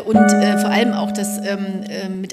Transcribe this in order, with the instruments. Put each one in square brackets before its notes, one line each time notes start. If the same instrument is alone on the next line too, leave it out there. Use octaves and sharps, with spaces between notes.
[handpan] G#3 D5 F#5